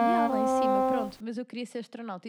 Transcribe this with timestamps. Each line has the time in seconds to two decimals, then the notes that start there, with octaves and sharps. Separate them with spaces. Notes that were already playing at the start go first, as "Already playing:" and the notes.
Already playing: A#3
0.30 C4